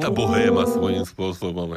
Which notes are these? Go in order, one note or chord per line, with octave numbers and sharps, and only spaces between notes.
A3
G4
A#3
B3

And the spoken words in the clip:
tá bohéma svojím spôsobom,